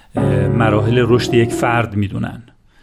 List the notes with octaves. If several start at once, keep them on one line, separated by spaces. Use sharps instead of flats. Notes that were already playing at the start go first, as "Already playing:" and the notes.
C#2 C#3 F#3 C#4
D#4
F#2 D3 F#3 E4
F4
E4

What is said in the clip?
مراحل رشد یک فرد می‌دونن.